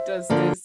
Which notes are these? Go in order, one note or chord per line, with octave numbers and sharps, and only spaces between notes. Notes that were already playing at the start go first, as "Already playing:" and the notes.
Already playing: C5 E5
D3 F3 A#3 A#4 D5